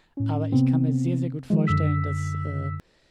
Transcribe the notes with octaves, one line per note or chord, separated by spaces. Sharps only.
A2 C#4
C3 B3 C4
D#3 F3 G#3
F#2 D3 E6 B6